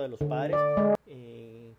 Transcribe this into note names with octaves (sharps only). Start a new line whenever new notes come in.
D3
D5
G#3